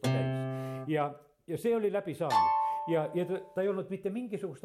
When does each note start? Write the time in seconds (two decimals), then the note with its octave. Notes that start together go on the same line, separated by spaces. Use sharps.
0.04 C3
2.30 D5 A5 C6 C#6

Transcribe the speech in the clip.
ta käis. ja ja see oli läbi saanud ja, ja ta, ta ei olnud mitte mingisugust